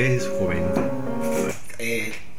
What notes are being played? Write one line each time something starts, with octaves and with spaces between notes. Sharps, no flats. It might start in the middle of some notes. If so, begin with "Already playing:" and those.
Already playing: C#5
G3
C#2
C3
A#3
G3 A#4